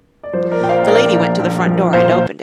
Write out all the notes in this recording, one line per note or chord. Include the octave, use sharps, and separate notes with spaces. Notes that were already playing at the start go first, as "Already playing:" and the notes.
D5
F3 C5
A#4 D5
A#2 G5
C5 F5
A#1 A#4 D5
A#1
A#1
F3
A#2 C5 F5